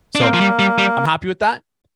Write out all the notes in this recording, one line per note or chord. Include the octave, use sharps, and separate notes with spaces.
D4
A#3 C4
F3
G3
G3
G3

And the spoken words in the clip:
So I'm happy with that.